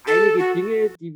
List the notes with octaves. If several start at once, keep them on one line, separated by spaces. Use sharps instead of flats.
A4
F#4